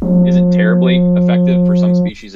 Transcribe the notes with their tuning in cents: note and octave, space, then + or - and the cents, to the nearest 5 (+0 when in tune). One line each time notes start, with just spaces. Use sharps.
F3 +35